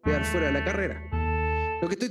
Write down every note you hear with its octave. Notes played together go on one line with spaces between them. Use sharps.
D#2 F3 G#3 A3
D#2 A4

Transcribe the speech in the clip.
quedar fuera de la carrera. Lo que estoy